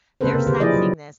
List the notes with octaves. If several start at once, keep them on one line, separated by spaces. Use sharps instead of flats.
C#3 A#3 C4 A4 B4 C5
C3 A#4
D3 G4 B4 C5
F3 E4 G#4 D5 D#5
F#3